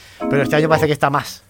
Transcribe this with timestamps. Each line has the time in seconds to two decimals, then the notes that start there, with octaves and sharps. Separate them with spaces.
0.20 A#3 C4 E4 G#4 D#5 F5
0.40 D#4
0.55 A4 C5
0.70 G2 A#4 G5 A#5 B5